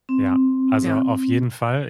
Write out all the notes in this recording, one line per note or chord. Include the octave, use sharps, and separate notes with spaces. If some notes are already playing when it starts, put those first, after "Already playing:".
C4